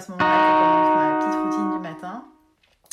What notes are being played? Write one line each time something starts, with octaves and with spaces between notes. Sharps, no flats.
D#4 F#4